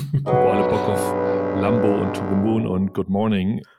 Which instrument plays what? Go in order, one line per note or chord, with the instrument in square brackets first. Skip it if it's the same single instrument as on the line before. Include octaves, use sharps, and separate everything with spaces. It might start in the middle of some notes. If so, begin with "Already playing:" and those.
[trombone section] B1 G2 [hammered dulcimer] F#3 G#4 D#5 [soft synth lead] B4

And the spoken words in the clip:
wo alle Bock auf Lambo und To the Moon und Good Morning